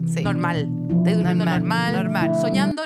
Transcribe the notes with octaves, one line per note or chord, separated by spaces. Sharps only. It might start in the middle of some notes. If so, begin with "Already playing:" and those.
Already playing: C3 E3
B2 D4
B2
F3 E4
D3
B2
A3
D3 E4
G3